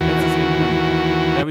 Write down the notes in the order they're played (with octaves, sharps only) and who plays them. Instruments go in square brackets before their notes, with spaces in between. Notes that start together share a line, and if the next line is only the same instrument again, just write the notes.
[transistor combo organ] D#2 E3 F#4